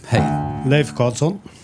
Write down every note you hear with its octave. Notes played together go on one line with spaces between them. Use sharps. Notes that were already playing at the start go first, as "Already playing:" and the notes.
D2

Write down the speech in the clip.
Hej. Leif Karlsson.